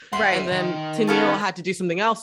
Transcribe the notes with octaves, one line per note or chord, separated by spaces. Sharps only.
E5 F#5 C6
D#3
B3 C#4 A4 F5 A5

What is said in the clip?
Right. And then Tennille had to do something else.